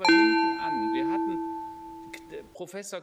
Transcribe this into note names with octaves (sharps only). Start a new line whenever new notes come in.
E4 A5